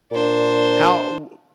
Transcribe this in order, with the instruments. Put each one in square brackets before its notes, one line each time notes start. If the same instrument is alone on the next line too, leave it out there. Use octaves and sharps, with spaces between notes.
[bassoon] A#2 [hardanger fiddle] D4 C5